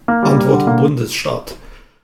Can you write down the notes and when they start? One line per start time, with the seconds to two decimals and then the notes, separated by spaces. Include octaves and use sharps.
0.08 A#3
0.23 G3
0.37 G3
0.52 D3
0.67 A#3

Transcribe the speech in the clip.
Antwort Bundesstaat.